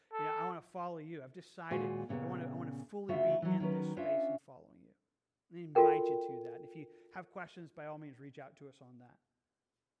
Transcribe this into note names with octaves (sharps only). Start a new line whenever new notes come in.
A4
D#2 A#2 G#3 F#4 G#5
A#2 C#3 B3 G4
D2 C#3 F4 F#4 E5
E3 F#3
D#3 F#3 C#4 B4
C#4 D4 F4 E5
F4 F#4 A4 A#4 G5